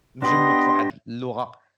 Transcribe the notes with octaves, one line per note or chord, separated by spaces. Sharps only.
B3 D4 G4 D#5 C6 A#6